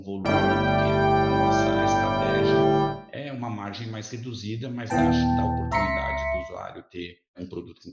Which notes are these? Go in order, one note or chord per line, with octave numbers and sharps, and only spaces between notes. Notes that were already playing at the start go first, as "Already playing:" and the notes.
G1 A2 G3 G5
D#2 A#2 E3 B3 G5 A5
C#2 E5 A#5 C6 B6 C#7